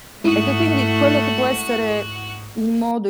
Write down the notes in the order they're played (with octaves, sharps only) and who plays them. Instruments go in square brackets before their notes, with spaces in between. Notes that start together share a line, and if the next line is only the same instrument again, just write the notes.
[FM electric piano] G#2 D#6 [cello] A3 [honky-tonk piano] E4 D#7 [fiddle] F#4 F#5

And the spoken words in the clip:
e che quindi quello che può essere il modo